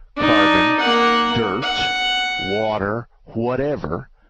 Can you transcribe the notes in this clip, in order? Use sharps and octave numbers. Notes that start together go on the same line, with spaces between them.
D4 D#4
A#3 F#5
F#5